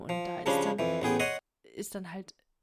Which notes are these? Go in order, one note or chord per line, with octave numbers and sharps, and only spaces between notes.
F3
C#3 F3 G3 C#4 D4
F2 E3
A1 B3 G#4 G5
C#5 D#5 F#5 C6 D#6